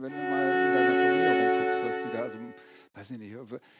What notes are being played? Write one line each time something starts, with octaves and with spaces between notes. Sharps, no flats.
C#4 F#4 A4